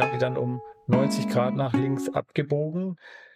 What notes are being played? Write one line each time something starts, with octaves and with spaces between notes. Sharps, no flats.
A4 G#5
G#3 A#3 C#4 E4
C#4 F#4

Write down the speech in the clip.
haben die dann um 90 Grad nach links abgebogen